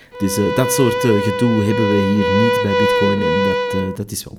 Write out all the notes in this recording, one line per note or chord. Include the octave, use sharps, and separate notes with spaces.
B4
B4
B4
B4
B4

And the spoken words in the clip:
Dus dat soort gedoe hebben we hier niet bij Bitcoin en dat, dat is wel